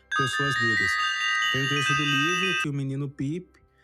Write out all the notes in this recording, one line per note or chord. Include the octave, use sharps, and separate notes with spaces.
D#6 G6 G#6
A6
A#6
A#6
B6
D#6 G6 F7
F7
F#7
F7
D#7
D#6 G6 E7
F#7
E7
D#7